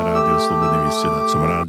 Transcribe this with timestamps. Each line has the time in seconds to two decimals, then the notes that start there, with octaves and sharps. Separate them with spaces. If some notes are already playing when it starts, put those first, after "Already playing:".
Already playing: A3
0.14 G4 E6
0.38 D6
0.50 A3
0.62 E6
0.85 A3 D6
1.20 G4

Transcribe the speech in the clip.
rádio Slobodný vysielač. Som rád,